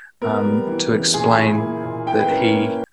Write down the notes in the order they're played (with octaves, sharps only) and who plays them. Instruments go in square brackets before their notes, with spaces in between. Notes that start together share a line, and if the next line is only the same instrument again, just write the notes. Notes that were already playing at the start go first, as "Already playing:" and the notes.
[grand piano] B3 A#4
G3
E3
C#3
A#2 G#4
E4
A#3
A#2
E4 G5
B4
C#4 A#4
A#3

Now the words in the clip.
um, to explain that he